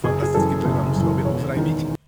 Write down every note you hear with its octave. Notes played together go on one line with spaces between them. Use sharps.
F#1 G#4
G#4
F#2 E3 A4
F#1
F#2 E3
E1 C#5
E2 D#3